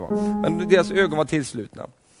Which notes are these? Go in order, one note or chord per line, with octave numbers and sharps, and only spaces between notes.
G#3